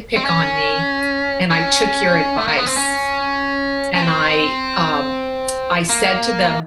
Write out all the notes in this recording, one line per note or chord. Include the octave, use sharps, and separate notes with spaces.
C4
C#4
C#4
A3
A#3
B3
C4
C#4
C#4
C4
A#3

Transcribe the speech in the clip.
pick on me, and I took your advice. And I um, I said to them